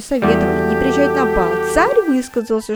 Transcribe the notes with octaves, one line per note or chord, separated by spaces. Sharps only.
E2 G3 F#4 G4 A4